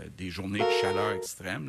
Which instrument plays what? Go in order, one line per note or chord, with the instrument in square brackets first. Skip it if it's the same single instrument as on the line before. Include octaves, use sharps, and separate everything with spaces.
[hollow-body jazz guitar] F#4 A4 F5 [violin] A#4